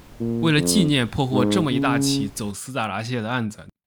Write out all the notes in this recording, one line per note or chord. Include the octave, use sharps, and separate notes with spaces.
A#2
F2
G#2
C#3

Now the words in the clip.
为了纪念破获这么一大起走私大闸蟹的案子，